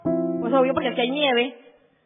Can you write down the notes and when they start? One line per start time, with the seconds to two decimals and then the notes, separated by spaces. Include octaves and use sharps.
0.05 F3 C4 E4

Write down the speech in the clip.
pues obvio porque aquí hay nieve,